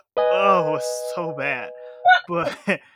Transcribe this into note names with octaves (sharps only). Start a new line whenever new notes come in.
B4 D#5 G#5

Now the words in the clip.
oh, it was so bad. But